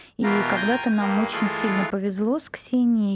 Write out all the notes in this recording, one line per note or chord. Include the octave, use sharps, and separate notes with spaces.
B2 E3 F4 G4 A#4
G5 G#5 A#5 G6
G2 A#3
E3 G#3 A3 F4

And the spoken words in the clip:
И когда-то нам очень сильно повезло с Ксенией.